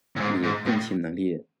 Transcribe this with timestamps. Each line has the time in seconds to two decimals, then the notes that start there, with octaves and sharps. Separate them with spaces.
0.16 A2
0.20 G#2
0.43 G#2
0.66 A2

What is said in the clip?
你共情能力